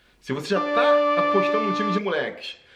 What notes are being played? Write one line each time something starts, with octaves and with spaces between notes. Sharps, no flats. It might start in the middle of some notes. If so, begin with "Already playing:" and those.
D4 D5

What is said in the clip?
se você já está apostando num time de moleques,